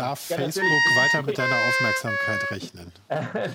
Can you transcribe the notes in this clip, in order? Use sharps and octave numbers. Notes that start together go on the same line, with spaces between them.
A#5
C5
C#5